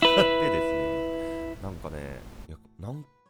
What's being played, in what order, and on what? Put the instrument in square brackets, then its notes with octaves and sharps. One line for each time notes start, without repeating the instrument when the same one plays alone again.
[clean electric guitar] E4 B4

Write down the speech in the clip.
ってですね、なんかね、いや何